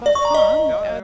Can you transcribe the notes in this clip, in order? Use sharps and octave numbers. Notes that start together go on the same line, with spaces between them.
D5
C#6
A#5
D#5